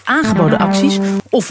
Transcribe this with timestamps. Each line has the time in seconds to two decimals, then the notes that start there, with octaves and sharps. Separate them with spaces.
0.24 A3
0.36 G3
0.48 A3
0.60 G3